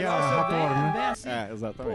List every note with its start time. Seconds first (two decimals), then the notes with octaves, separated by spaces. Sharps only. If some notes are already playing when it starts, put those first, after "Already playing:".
0.09 C#5 E5 G5 D6
0.53 G4 G#5
0.97 G#4 D#5 E5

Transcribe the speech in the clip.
negócio bem, né? bem assim, É, exatamente.